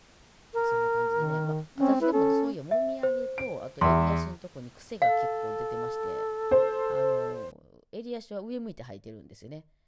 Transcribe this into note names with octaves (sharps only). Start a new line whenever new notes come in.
A#4
D#3
C4 C#4
E4 B4
C#4 A4
E5
C5
D7
E2 E5 C6
A4 F5
C5